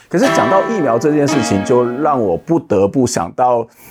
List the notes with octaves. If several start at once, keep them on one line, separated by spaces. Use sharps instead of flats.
E3 G3 A3 D5 E5 G5
A#3 C#4 D#4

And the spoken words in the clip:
可是讲到疫苗这件事情，就让我不得不想到，